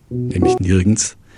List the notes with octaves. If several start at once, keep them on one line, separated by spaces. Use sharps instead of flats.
B2
B2
F#4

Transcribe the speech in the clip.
nämlich nirgends